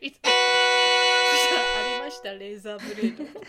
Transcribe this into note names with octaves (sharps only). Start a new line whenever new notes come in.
F#4 B4